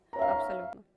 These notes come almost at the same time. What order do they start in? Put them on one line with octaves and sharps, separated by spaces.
A#5 C#5 E5 F5